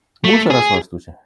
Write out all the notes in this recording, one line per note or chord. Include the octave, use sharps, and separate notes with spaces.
A3
G#4